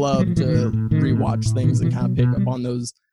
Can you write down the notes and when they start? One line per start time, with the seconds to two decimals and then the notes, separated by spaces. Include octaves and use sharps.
0.13 G3
0.18 A2 F#3
0.27 F3
0.36 A2 E3
0.46 D#3
0.54 A2
0.73 A2
0.91 A2 D#3
1.09 A2
1.27 A2
1.46 A2
1.64 B2 D#3
1.82 B2 E3
2.00 B2 F#3
2.19 B2
2.37 B2 G3